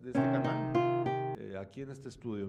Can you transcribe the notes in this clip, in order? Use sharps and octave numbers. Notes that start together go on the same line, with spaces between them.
C3 D#3 C#4
D#4
F4
G4